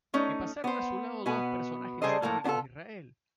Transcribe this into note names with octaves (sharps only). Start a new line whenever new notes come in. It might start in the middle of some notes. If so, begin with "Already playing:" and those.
A3 C#4 D#4
B3 C5
B2 B3 B4 G#5
C#3 G3 G#4 A4 C5 D#5
A2 F3 A#3 A4
B3 D4 D#4 F4 A4